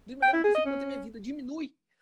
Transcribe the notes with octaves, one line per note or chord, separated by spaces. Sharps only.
G5
E4
G#4
D#5
C#4